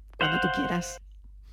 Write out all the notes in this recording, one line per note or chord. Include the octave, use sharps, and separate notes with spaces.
C5 F5 F#5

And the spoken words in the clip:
cuando tú quieras.